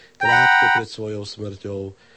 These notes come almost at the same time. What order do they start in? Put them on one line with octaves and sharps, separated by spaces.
G5 A#5 B5 F#5